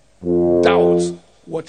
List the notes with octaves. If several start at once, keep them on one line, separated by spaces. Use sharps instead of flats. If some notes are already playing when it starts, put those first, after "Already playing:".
F2